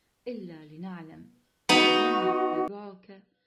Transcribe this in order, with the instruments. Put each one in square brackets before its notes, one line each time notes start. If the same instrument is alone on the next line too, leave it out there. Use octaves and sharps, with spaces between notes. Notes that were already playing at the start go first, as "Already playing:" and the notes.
[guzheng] B3 D#4 [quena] F#4